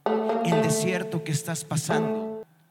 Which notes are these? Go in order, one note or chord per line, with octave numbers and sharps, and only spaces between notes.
A3
A#3
A3
A3